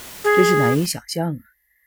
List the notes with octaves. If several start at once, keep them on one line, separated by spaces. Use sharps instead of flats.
G#4